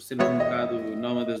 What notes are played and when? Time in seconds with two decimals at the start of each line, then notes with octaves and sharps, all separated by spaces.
0.19 E3 G#3 B3 F#4 C#5 E5
0.40 D#5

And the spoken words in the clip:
sermos um bocado nómadas